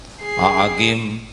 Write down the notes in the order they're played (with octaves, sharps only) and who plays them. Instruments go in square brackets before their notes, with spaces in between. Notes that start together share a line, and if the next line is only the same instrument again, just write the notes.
[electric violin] G#4 C7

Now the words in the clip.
Agim